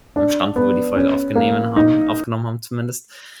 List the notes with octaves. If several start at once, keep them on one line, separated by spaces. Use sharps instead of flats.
D4
B3
C#4
A#3
D#4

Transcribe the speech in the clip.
im Stand, wo wir die Folge aufgenommen haben, aufgenommen haben zumindest,